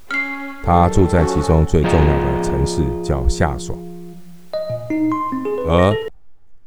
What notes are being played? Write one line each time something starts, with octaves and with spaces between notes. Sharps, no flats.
C#4 F6 C7
D#3 F#3 G3 A4
F3 C#4 F#4
F3 F4 G#4 D#5
D#5
A#2
D#4
C6
C4
G#4
B4
A#6
A4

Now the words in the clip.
他住在其中最重要的城市叫夏琐，而